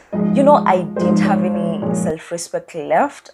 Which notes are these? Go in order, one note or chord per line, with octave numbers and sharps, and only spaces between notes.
G#2 F3 G#3 D#5
G#2 F3 G#3 C5
C#5
C#5
A#2 F3 G#3 C#5